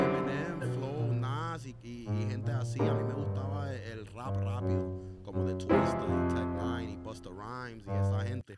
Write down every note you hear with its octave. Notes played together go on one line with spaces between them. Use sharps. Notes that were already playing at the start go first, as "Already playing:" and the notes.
Already playing: F#2 D3 G3 C4 E4
C#3
B2
A#2
G#2
A#2
A2 D3 G3 A#3 D#4 G#4
G2
G2
F#2
F#2
E2 C3 F3 G#3 C4 E4
F2
G2